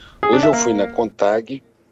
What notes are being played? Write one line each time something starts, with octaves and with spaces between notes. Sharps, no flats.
G#4
D4
E5
A#3